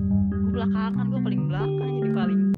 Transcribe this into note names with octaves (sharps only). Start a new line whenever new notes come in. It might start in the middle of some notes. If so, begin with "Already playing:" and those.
Already playing: E2 G2 G3
G2
G3
G3
G3
C3
B3
D3
G4
G4
A3
G3